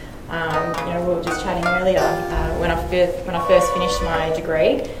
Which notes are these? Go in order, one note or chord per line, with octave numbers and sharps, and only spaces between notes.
B3 D#4
C#3 E3
D#3 F#5
D4 F5
F4 G4
G#1 C#2
B4 D5 B5 C#6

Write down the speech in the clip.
Um, you know, we were just chatting earlier. Uh, when, I fir- when I first finished my degree,